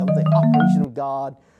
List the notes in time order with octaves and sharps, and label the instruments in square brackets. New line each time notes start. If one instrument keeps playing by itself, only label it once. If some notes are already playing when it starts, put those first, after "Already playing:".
Already playing: [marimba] F#3
D#3 D#5
D#3
E5
A#3
F#5
F#3